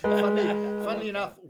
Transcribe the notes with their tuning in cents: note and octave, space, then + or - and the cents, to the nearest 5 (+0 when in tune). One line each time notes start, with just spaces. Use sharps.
G#3 +0 B4 -30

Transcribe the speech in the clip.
Funnily, funnily enough, that.